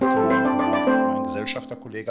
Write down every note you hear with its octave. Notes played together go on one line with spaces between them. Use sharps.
C4 G4 C5
A4
E4
C4 C5
C4 D4 D5
D4 D5
E4
D4 D5
A3 C4 C5